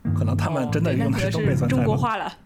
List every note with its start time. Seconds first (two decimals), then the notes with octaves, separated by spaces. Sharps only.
0.05 G2 D#3 A#3
0.69 A1
1.44 B1 G#2 C#3 F3